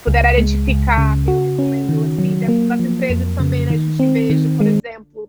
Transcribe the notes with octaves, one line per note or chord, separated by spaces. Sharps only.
C#2
G#3
C#2
C#3
F#4
C#4
D#3
F#3
A#3
F3
F2
C#3
D#3
C4
D#3
G#3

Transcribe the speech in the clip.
poder identificar, eu recomendo, assim, dentro das empresas também, né, a gente veja, por exemplo,